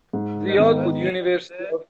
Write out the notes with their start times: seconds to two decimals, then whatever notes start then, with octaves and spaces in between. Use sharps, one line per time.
0.13 G#2
0.58 D#3 B3 D#4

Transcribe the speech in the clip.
زیاد بود.